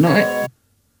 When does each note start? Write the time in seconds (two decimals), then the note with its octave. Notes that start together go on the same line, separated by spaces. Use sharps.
0.07 B2 G#3 C#5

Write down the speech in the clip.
no,